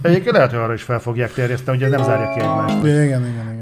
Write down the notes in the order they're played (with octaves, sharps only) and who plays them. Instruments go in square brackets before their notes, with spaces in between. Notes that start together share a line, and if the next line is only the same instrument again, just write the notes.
[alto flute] G#4 [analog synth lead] A#6
[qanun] C#4 [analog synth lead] G4 [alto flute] E5
[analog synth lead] D7
[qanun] D#3 C4 [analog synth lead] C#6
[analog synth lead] G#3 [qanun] F5